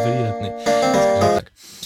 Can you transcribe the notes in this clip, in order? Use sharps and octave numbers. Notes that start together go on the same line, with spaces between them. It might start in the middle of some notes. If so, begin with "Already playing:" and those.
Already playing: A#3 D4
A#3 D4
C4
G3 A#3
F3 G#3